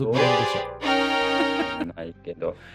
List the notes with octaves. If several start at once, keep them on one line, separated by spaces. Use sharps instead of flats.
G4 G#4 B4 C5 D5
C#4 D#4 A#4 G5 F6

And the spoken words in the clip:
レンド？社。わかんないけど。